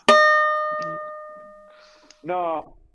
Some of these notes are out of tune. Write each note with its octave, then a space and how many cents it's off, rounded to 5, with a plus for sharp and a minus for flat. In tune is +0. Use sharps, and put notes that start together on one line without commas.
D#5 -35